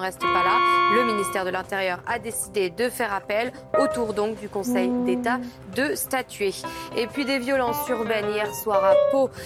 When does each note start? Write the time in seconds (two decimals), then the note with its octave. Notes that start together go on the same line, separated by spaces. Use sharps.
0.21 F4 C#6
3.74 D#5
4.65 B3
6.64 E4
6.91 E4
7.15 A#4
7.67 D4
7.87 D#4
8.06 A#3
8.23 G#3
8.45 A#5
8.74 D5
8.91 C#5